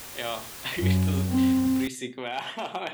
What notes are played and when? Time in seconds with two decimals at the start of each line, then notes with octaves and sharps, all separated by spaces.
0.78 F#2
1.31 C4